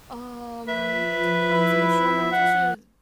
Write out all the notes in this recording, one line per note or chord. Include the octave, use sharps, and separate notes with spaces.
F3 B4 E5
E4
F#5